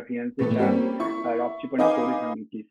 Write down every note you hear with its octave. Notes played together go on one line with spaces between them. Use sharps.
E3 A3 B3 A4
G3 A#3 C4 C#4
E4 C#6
D#4 B4 D#5 F5 G#5 D6